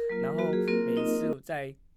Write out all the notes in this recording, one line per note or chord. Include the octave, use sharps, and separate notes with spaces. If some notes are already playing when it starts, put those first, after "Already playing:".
Already playing: A#4
F#3 A#3 F4
F#3 A#3 F4 F#4
G#4
A#3 C4 F4 A#4
C4 D#4 F4 D#5